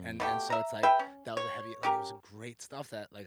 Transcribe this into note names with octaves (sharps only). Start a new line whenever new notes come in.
B2 A3 G4
E5 A#5
G#4 B4 E5 G5
C#4
C#5
C#4 G4 A#4